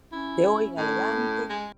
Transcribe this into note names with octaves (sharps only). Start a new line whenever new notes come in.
C#4 E4
A2
G#3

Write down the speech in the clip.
De hoy en adelante,